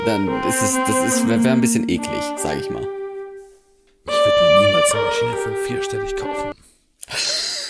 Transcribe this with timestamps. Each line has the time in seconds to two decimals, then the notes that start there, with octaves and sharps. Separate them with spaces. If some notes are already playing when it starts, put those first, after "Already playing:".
Already playing: A#4
0.30 C4
0.72 C4
1.14 A#3
1.99 D4
2.41 G4
4.09 D5
4.94 A#4
5.36 G4
6.21 D4